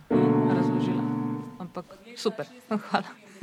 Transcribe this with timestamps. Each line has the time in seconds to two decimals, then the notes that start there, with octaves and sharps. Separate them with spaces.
0.10 B2 D3 F#3 A3 A#3